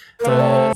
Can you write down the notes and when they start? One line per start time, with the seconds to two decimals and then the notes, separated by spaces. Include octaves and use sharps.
0.20 A#4
0.23 A#3
0.27 A3 B4
0.40 D5
0.48 C#5
0.56 C5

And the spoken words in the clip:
to